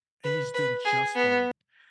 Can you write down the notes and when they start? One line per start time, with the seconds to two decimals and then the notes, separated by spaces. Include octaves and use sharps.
0.24 B4
0.54 B4
0.85 G#4
1.16 B3